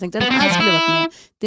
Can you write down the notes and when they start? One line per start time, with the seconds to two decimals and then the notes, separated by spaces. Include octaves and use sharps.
0.21 B3
0.30 C4
0.40 G3
0.50 F3
0.60 E4